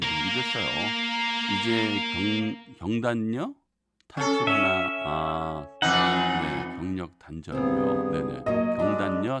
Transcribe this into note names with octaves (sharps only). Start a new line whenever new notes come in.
A#3 A#4
C#4 A4
C#4 E5
F2 E3 D#4 F#5
G2 D#3 B3 C4 G#4
F#3 A#3 D#5
F#3 G#3 D4 D5